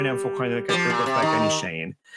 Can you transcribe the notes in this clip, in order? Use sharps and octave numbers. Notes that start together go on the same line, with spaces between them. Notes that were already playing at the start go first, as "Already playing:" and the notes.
Already playing: G3
G3
F3
A#2
C3
D#3